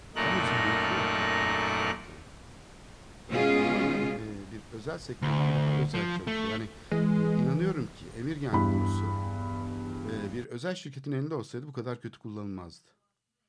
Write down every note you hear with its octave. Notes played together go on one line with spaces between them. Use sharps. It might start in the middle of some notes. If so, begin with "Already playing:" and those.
F#2 A#2 A3 D#4 A#4 F#6
B2 G#3 C#4 F4 G#4
D2
F3
A3
E3 G#3
E2 G2 E4 B5